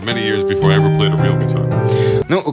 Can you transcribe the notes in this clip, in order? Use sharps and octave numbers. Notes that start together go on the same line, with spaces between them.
G3
D#3
G5
B2 C4
A2 G3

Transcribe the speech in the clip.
many years before I ever played a real guitar. Ну,